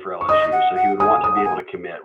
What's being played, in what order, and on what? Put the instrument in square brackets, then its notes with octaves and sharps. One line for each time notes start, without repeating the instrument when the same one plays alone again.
[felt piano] C#6
[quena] D#5 [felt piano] D#6
[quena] F#5
F#5
[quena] G#5 [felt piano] D#6
[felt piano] D#6
[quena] F#5
G#5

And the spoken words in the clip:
for LSU, so he would want to be able to commit.